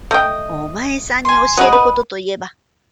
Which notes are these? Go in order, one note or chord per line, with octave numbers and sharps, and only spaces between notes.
A3 D#5 G5
G#5 C6
F#3 G#4 D#5 F#5 B5
B4